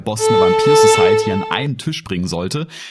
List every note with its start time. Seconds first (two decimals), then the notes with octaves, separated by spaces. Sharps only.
0.19 A4
0.65 A4